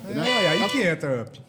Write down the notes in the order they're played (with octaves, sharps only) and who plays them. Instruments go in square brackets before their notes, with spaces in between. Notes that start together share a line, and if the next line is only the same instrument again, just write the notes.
[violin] B4 D5